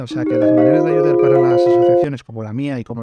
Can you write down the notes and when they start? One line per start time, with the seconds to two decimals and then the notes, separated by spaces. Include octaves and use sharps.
0.11 D#4
0.26 G4 C5
0.42 D#4 D#5
0.57 G4 C5 F5
0.73 F4
0.89 G#4 C5
1.04 F4
1.19 G#4 C5
1.35 F4 F5
1.51 C5
1.66 F4 F5
1.82 C5